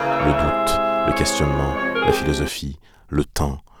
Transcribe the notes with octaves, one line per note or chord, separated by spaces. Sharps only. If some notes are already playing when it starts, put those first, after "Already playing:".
Already playing: C#3 E3 A#3
E5
C#5
E5
C3 E3 G#3
C#5
C#5
C3 F3 G#3 C#5
A#4
G#4
G4